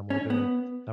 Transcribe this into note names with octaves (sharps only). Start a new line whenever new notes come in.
C#4
B3